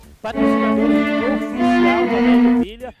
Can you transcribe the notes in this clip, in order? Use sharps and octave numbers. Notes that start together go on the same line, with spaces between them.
A3 C#4
A3 D4
B3 F4
A#3 B3